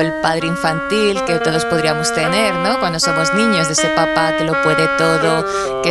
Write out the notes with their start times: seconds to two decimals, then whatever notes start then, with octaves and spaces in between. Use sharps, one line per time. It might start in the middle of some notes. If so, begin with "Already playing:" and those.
Already playing: D#4
0.41 C#4
1.15 C4
1.28 A#3
1.40 A#3
1.53 A#3
2.23 A#3
2.27 C4
3.03 C#4
3.78 D#4
4.52 C#4
5.22 G#3
5.28 A#3
5.40 G3
5.53 G3
5.66 C3